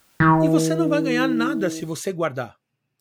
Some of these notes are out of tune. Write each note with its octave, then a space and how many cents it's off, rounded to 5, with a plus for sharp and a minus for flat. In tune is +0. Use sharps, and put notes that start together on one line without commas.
E3 -45